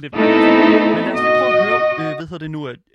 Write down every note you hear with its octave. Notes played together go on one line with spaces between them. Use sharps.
A3 B3 C4 D#4 E4 A4
F#4 D#5